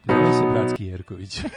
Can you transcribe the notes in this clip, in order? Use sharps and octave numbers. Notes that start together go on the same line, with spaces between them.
B2 F#3 B3 D#4